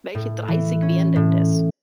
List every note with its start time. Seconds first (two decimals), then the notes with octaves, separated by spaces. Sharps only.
0.15 A2
0.48 E3
0.82 C#4
1.16 A2